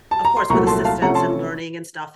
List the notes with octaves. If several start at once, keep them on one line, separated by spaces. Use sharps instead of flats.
A5
A#5
C6
C2 A#2 F#3 A3 A#5 C#6
A5 C6
F5 A5
C3 F3 A3 C#4 F#5 A#5
A5 C6